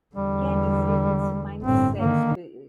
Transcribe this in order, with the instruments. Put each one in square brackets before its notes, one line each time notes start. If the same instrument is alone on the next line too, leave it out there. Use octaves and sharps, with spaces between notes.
[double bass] E2 D3 [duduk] G3
[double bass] G1 A2 [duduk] C4
[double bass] D3 D#3 [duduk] A#3